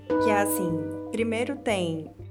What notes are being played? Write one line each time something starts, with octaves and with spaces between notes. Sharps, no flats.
D#4 B4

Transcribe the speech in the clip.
que é assim: primeiro tem